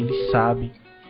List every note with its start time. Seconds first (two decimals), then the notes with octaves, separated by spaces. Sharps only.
0.01 A#4
0.10 G4
0.19 B4
0.28 G4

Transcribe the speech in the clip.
ele sabe